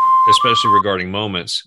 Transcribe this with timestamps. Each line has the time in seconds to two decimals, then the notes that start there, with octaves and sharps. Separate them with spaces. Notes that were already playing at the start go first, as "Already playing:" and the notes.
Already playing: C6
0.41 D6
0.65 C6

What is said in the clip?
especially regarding moments.